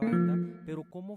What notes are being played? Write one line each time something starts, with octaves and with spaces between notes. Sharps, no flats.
A3
A#3
F3